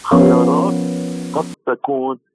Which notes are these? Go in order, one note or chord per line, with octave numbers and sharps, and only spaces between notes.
F3 B3 C#4 A#4 C#5 F5